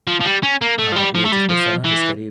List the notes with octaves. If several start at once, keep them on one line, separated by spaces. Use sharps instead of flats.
F3
F3
G3
C#4
A#3
A3
F3
G3
F3
A3
G3
F3
E3